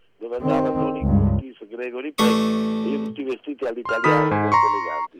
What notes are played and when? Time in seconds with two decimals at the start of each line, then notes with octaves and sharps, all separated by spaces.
0.41 D#3 C4
1.02 C#2 G2
2.18 A1 A3 D4 C#6 D#6
3.85 C6 F6
4.04 D#3 A4 B5 D#6 B6
4.31 G#2 G#5
4.52 A#5 C6 C#6